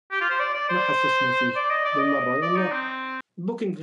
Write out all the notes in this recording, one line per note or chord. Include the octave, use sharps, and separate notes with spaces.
G4
F4
C5
D5
D5
C5
D5
D#5
D5
D#5
D5
D#4
C4